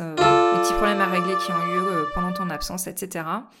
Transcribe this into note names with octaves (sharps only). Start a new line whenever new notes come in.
F4 A4 D5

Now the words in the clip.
euh, les petits problèmes à régler qui ont eu euh, pendant ton absence, etc.